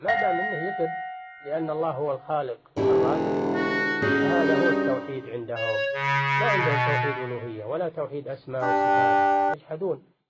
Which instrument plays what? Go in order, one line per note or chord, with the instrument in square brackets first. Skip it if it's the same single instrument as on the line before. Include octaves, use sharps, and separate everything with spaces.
[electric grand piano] F5 F#5 A#6
[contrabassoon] E1 [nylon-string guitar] D3 E4 G4
[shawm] F#4
[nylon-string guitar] C#4 F#4 G#4 [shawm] D#4
[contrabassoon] G2
[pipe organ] C#5
C#3
B2
[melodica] D4 G4